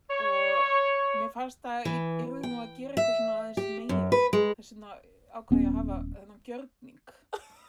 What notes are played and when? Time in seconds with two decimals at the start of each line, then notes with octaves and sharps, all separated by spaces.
0.10 C#5
1.85 E3
2.43 G5
2.97 E5
3.57 G4
3.89 F#2
4.12 B4
4.33 G#3
5.50 D#1 B3 C#4